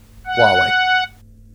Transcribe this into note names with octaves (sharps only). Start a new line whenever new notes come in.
F#5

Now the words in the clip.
Huawei.